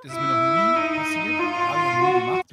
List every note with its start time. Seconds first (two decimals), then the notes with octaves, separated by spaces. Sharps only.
0.12 E4
0.76 D#4
1.39 F4
2.02 F#4